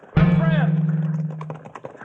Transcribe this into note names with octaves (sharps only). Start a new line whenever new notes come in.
D#3 F3